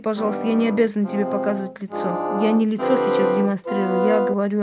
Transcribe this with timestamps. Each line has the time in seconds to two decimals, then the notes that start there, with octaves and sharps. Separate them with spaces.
0.15 G2 D#3 G3 B3
1.03 C3 F3 G#3 C4
1.90 G#2 F3 G#3 D4 F4
2.78 D3 F3 C4 G4 B4
3.65 B3 F4 B4